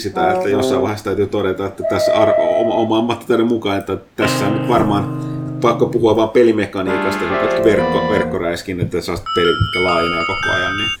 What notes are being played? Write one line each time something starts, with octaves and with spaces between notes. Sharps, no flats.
F#3
C3
D#5 E5
C3 D#3 C5
G3 A3 D4 F4 G#4
F3 G4 C5 D5 E5
E2 A#3 B3 D5 B5
E6
F6
C#7
D#6
D#6
G6
F7